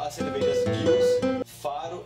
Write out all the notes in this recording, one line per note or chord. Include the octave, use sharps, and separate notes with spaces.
C4
B4
A2
B4
C4